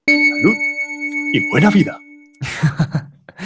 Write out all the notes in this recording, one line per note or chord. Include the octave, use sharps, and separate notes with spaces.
D4 C#7